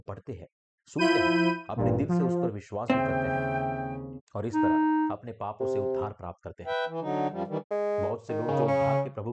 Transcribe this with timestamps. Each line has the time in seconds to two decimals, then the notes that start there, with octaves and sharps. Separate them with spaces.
0.98 F3 E4 B5 G6 D#7
1.76 A1 G2 A#2
2.08 F3
2.90 D#2 C#3 C4 E5 G5
4.53 D#4
5.60 C3
6.67 B4 E5 G5
6.87 E3
7.00 D3 F#3 D#4
7.30 F#2 F3 G3
7.47 D#3 E3 G3
7.71 G#3
8.29 D#3
8.48 C#3
8.68 C#4